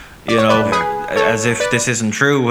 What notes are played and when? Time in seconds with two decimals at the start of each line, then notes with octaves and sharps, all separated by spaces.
0.28 D5
0.38 C#5
0.49 B4 D5
0.72 G#4 B4
1.16 A4 C#5
1.60 B4 D5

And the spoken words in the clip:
You know, yeah. as if this isn't true.